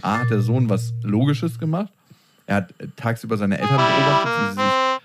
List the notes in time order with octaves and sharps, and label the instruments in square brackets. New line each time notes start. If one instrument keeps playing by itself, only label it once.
[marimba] A#2 A6
[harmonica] G#4
G3 E4
A#3
C4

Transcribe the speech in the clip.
A hat der Sohn was Logisches gemacht. Er hat tagsüber seine Eltern beobachtet, wie sie sich